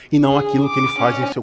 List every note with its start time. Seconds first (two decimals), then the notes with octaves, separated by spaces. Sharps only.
0.24 G#4
0.64 D6
0.98 C#4